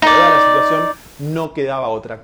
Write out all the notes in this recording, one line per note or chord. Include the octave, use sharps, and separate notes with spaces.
D#4 D5